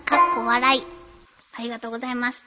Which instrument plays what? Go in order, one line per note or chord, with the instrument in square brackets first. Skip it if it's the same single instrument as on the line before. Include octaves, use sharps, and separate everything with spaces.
[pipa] E4 F4 C6